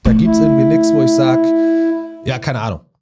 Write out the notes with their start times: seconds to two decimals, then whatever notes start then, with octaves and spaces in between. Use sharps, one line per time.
0.05 A3
0.25 E4